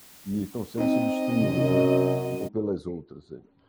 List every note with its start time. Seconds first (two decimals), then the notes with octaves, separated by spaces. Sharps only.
0.78 C4 D#4 D#5
1.41 F#2 C3